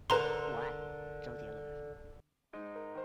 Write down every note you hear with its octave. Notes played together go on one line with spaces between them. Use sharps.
D3 A#4 B4 A#5 C6